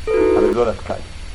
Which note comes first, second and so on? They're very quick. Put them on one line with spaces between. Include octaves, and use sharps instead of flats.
A4 B4 F#4 E4 D#4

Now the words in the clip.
arregló las calles.